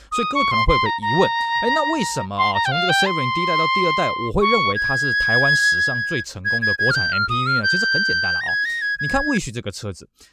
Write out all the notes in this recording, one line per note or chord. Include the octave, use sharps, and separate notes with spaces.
D#6
C#6
C6
C6
A#5
A#5
C6
A#5
G5
F5
G5
C6
C#6
G#6
G#6
G#6
G#6
F6
G6
F6
D#6
F6
G6
A#6
G#6
A#6
G#6
G#6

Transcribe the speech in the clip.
所以各位可能会有个疑问，哎，那为什么啊，从这个 Saverin 第一代到第二代，我会认为它是台湾史上最成功的国产 MPV 呢？其实很简单了哦，你看 Wish 这个车子。